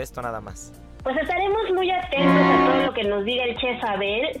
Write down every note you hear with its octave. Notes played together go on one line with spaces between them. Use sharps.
F3 C#4 D#4 F4 F#4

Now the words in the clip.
esto nada más. Pues estaremos muy atentos a todo lo que nos diga el chef Abel.